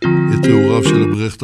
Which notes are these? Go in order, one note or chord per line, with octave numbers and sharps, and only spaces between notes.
D3 F3 C4 F4
C4 G4 C5
D#3 G3 D4 F4 A#4